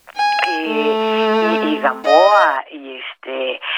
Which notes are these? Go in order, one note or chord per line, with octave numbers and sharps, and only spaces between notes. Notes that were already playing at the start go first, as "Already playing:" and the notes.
G#5
A3
D#5